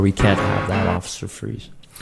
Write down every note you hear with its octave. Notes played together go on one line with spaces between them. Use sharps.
D#2 B2 G3 D4
D#2 A2 C#3 C5 C#6
G1 C2 A3 E7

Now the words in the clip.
we can't have that officer freeze.